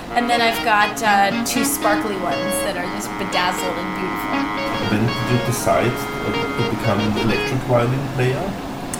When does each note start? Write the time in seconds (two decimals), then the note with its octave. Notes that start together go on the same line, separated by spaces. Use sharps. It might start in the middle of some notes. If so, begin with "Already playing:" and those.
0.10 A#2
0.19 C#3
0.31 D#3 C#5
0.39 A#4
0.47 G#4
0.53 D#3 A#4
0.81 D#3 G#4
0.94 C#3
1.06 A#2 G#3
1.19 A#2
1.31 C#3 A#3
1.49 A#2
1.56 C#4
1.65 G#2
1.82 D#4
2.32 C#5
2.73 F2
2.82 G#2
3.03 A#2
3.07 G#2
3.32 G#2 C#5
3.58 A#4
4.33 C#4
4.58 C#5
4.74 C#5
4.83 F2 A#4
5.01 A#2
5.08 G#2 C#5
5.33 A#3
5.46 G#3
5.59 D#3
5.71 C#3
6.34 A#4
6.59 A#4
6.72 G#2
6.84 A#2 C#5
7.00 A#4
7.08 G#2
7.17 A#4
7.30 F4
7.34 G#2 G#4